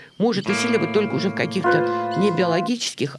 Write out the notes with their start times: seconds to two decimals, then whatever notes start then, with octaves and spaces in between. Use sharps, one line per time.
0.46 A2 A#3
1.64 F4 B4 C5